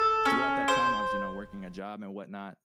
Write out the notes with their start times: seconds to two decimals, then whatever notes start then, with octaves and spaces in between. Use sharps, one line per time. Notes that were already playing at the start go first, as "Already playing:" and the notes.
Already playing: A4
0.25 C#4
0.68 C5